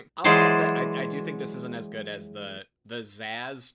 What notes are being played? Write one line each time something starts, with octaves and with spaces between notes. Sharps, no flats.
E3 F#3 G#3 G#4 C5 D5